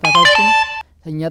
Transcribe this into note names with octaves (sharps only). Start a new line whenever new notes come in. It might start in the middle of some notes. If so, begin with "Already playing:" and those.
G#5
C6
D5
A5